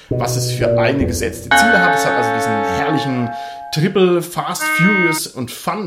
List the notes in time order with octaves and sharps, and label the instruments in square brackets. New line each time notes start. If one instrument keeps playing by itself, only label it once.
[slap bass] B2
A#2
E2
[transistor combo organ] C#4 A4 [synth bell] F5 G#5 G6 [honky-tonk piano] F#6
[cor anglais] D#4